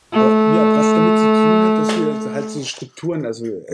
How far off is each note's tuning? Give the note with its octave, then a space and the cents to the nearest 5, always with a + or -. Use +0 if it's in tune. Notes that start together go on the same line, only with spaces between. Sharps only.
A3 -20